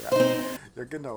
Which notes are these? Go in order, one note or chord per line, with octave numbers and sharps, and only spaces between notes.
C4 D#4 C5